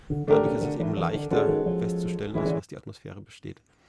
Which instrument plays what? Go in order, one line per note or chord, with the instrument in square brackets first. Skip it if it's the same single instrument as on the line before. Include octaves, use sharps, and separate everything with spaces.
[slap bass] D3
[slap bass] D3 [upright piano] A3 D4 G4 A#4
[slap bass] C#3
D3
E3
E3
D3
[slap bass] D3 [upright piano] G#3 C#4 F#4 A4
[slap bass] D#3
F3
[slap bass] D#3 [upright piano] E3 G#3 C#4 E4
[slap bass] D3